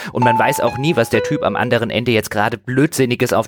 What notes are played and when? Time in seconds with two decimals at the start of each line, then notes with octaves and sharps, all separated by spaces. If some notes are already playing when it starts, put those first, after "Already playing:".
0.22 A5
0.67 G#5
1.14 B4